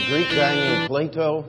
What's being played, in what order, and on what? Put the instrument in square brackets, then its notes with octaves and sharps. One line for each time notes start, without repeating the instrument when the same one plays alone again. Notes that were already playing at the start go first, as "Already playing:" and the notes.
Already playing: [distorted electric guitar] C4
[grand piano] E3 [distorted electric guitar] D4
[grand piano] E3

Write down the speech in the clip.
Greek guy named Plato.